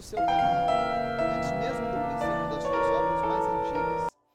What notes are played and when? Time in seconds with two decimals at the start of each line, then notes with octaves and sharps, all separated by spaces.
0.17 E3 F5
0.28 G5
0.39 C#3 F5
0.68 A#3 E5
0.93 A#3
1.19 E3 E5
1.44 C#3
1.70 A#3
1.96 D4
2.21 E3 D5
2.47 E3
2.65 C#5
2.72 E3 A#4
2.98 E3
3.23 E3 A4
3.49 E3
3.75 E3 A#4